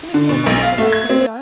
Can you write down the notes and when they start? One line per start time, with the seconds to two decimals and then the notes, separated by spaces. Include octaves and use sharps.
0.14 D3
0.29 B2
0.46 B1
0.63 F5
0.78 A3
0.92 G#6
1.10 C4